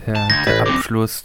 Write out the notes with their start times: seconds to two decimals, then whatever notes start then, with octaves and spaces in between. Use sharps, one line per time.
0.15 A5
0.30 D2 G6 G#6 A#6
0.47 A1 B4
0.66 F#2 D3 C4 D6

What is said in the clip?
Der, der Abschluss